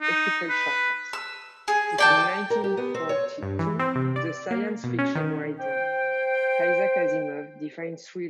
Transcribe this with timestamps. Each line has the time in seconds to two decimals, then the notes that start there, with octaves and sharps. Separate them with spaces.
0.02 D#4
0.50 B4
1.13 E6
1.68 G#4
1.98 D5 G5 A5
2.50 A#4
2.64 G4
2.77 B3
2.94 C4
3.09 C#5
3.43 G2
3.59 E3
3.80 C4
3.95 C3
4.16 D5
4.51 A#3
4.84 B2
4.99 C#4
5.15 D#3
5.60 C5 G5